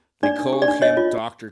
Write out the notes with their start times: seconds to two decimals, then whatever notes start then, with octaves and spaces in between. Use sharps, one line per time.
0.23 D4 D5
0.39 D4
0.53 G4
0.62 D5
0.68 D4
0.82 C#5 D#5
0.97 F4